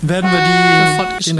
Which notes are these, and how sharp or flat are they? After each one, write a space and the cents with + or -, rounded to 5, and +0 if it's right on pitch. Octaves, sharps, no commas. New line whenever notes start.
F#4 -10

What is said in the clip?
werden wir die, den.